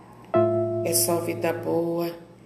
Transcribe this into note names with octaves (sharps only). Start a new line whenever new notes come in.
A2 F4 E5